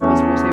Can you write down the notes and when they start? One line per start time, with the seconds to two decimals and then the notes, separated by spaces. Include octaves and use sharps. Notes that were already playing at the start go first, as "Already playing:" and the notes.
Already playing: E2 E3 A3 C#4 C#6